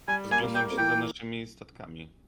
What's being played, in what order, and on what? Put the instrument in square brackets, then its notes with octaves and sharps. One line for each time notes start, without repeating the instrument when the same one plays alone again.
[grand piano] G3 [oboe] G#5
[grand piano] A#3 [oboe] G#5
[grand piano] A#3 [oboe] G5
[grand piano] E3 [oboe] G5